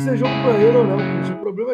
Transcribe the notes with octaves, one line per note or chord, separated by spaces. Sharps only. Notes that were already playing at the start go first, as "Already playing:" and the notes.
Already playing: C#3
C#2 E4 G#4
C#3
F#3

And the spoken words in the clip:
ser jogo para ele ou não, Cristian. O problema